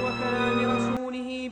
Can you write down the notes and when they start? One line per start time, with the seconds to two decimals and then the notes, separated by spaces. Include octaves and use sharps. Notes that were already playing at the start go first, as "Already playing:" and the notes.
Already playing: A#2 G3 A#3 E6
0.34 D#6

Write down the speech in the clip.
وكلام رسوله